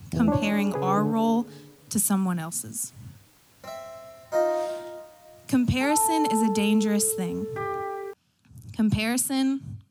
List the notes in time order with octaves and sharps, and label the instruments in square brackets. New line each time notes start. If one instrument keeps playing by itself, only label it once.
[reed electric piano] E2 E3
D4 C#5
G#4
C#3 G#4 B4
D3
[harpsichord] C4 E5
D#4 F4 C5 D#5
[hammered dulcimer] A4
G4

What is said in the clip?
comparing our role to someone else's? Comparison is a dangerous thing. Comparison